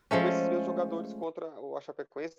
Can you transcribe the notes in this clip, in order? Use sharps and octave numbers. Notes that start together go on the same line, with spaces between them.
F3 G#3 A3 C#4